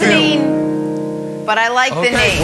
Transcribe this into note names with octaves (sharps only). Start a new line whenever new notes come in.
D3 F3 G#3 D#4 A#4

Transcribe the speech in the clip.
reasoning, but I like the name.